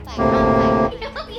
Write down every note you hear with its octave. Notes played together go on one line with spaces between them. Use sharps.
D2 A2 C3 A#3